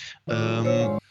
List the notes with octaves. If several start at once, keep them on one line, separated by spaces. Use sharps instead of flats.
D#3 F3 D5
F#3 G#4
D4 F#4 C5 C#5 E6
A2 G#3 C5 F5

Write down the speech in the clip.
Ähm,